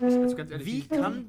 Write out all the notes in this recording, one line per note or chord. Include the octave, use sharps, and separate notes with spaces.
B3
D#4
C#4